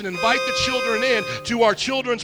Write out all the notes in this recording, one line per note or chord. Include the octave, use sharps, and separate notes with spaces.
C5 D#6